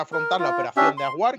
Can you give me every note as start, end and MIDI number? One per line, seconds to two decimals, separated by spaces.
0.13 0.35 70
0.39 0.63 65
0.77 0.89 61
0.77 0.89 62
0.77 0.89 67
0.77 0.89 76
0.97 1.13 84